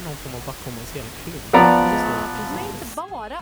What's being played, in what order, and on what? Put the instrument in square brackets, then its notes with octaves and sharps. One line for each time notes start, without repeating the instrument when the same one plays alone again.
[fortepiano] F3 B3 D5 A#5